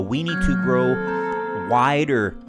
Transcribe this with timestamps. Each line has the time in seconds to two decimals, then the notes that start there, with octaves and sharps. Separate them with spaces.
0.28 F#3 F6 G6 G#6
0.75 C4 A4
1.07 A#5 G6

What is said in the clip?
We need to grow wider